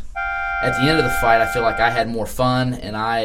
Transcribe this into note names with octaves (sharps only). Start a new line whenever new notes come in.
F5 G5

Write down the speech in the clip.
at the end of the fight i feel like i had more fun and i